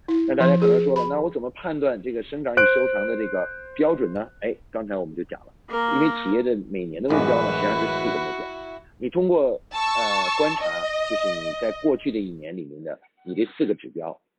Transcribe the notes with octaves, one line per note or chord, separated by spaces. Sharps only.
E4
F3
G#4
B5
C5 F#6 D7
A#3 A#4
A1 F#2 G#3 E4 F#4 B4
A5 C#6 E6
D#5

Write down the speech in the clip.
那大家可能说了，那我怎么判断这个生长与收藏的这个标准呢？哎，刚才我们就讲了，因为企业的每年的目标呢实际上是四个目标，你通过呃观察，就是你在过去的一年里面的你这四个指标，